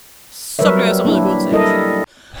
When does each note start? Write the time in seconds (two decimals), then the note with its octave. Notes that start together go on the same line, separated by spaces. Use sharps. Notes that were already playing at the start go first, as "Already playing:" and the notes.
0.59 F#3 G3 A#4 B4 C#5 E5
1.05 A#3 D4 E4
1.52 G3 E4 A4 A#4 D#5